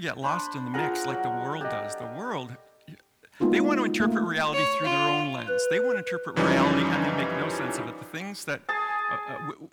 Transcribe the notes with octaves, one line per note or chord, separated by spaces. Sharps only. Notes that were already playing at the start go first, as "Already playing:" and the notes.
D4 C5 B5
F4 G#4 A#4 F#5 G#5 A#5
F#3
G4 A4 D#5
G#3 A#3 B3 D#4 F4 F#4
A3 A#3
C#5
F4
B4
F#2 E3 F3 G3 C#4 D#4
G#4 G#5 A5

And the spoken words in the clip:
get lost in the mix like the world does. The world, they want to interpret reality through their own lens. They want to interpret reality and they make no sense of it. The things that, uh, uh, w-